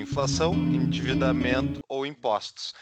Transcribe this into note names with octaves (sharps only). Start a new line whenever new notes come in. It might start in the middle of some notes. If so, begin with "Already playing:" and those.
Already playing: C#4
C#3
E2
E2 D4
C#3
C#3
E2 D4
E2
C#4
C#3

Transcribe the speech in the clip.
inflação, endividamento ou impostos.